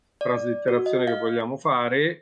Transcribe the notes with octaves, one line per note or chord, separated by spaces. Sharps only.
D5
F#4
D#5
F5